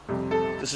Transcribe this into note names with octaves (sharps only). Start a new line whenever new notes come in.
F2 C3 G3
A4